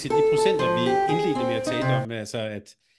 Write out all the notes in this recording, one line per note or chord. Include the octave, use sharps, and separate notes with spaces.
A4
A4
F3
G4
G#4
C4
D#4
C3